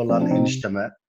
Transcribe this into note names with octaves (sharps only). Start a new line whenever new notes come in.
F3 A3 C4
D4
C3 C4 D#4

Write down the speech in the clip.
olan enişteme.